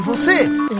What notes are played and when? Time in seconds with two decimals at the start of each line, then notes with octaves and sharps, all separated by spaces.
0.05 C#4
0.11 E2 B2 F#3 A3 D4